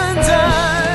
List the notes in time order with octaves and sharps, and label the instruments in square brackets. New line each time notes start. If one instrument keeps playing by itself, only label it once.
[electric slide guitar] F#3 B3 D#4 E4 D#5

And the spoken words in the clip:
在。